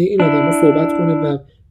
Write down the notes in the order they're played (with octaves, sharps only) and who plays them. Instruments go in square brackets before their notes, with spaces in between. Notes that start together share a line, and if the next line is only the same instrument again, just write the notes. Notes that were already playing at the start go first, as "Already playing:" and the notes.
[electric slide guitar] D4 E4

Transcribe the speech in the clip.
این آدما صحبت کنه و